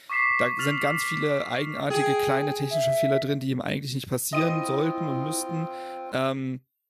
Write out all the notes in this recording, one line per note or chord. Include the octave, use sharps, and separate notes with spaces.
C#6 D6 B6 C7 E7
F6 A6 F7 F#7
G#4 G5
E5
C4 E4 F4 D#5 D#7